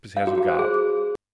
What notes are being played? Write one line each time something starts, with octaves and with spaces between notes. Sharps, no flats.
F5
F#4
F#4
C5
G#4